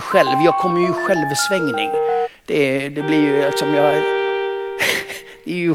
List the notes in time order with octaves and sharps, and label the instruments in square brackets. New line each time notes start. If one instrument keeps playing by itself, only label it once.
[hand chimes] C6
G5
C#6
F4
E5
A6
G#5
F6
A#4
G5
A#4
F#5
[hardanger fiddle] G4 A#4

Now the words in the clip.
själv, jag kommer ju i självsvängning. Det, det blir ju liksom jag, det är ju